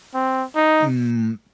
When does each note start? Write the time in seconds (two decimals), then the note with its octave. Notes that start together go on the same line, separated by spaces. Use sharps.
0.14 C4
0.55 D#4